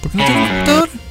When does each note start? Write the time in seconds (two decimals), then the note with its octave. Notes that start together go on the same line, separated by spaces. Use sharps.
0.20 C#3
0.27 B2
0.34 A2
0.43 G#2
0.50 F#2